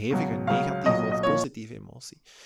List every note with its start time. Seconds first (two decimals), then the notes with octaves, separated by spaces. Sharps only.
0.11 C#2 B2 F#3
0.47 C#2 C#3 F#3 F5
0.86 B1 A#2 F#3 D#5
1.12 D#5
1.23 A#2 F3 C#5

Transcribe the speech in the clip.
hevige negatieve of positieve emotie.